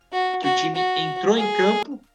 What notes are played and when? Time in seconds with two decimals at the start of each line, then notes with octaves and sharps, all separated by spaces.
0.12 F#4
0.43 F#4
0.75 F#4
1.37 G#4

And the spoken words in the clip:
que o time entrou em campo,